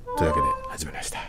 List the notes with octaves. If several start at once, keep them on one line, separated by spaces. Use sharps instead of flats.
B4
D4
D5
C5